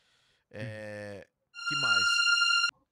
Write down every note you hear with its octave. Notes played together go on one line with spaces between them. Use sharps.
F6